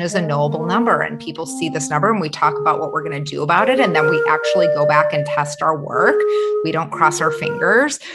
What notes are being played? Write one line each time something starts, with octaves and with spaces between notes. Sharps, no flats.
G#3
A#3
A#3
C4
G#4
C5
G#4
A#4
D5
G#4
F4
A#4
A#4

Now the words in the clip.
is a knowable number and people see this number and we talk about what we're going to do about it and then we actually go back and test our work. We don't cross our fingers